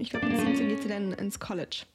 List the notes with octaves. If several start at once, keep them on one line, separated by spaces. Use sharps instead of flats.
D5
D4
A#3
A3
C#4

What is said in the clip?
Ich glaube, mit 17 geht sie dann ins College.